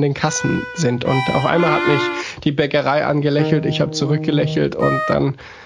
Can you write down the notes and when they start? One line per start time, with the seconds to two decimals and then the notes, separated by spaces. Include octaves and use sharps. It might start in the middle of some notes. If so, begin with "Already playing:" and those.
0.25 B4
1.07 G5 B5
1.51 D4 F4
3.39 D#3
4.81 D#5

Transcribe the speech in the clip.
den Kassen sind. Und auf einmal hat mich die Bäckerei angelächelt, ich habe zurückgelächelt und dann